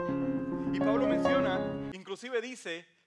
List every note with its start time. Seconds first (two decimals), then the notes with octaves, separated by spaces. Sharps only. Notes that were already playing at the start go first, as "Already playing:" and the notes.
Already playing: F3 C5
0.08 C#3
0.22 C4
0.37 C#3
0.52 F3
0.67 C#3
0.81 C#3 C#5
0.96 G#3
1.04 D#5
1.11 F3
1.25 F2 C#5
1.40 C#3
1.55 G#3
1.69 C#3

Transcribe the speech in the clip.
Y Pablo menciona, inclusive dice,